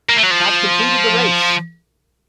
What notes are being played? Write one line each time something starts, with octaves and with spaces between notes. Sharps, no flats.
A#3
A3
F#3
F3